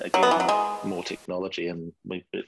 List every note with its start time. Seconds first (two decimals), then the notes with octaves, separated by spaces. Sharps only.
0.14 F#3
0.23 B3
0.31 E3
0.40 F#3
0.49 G#3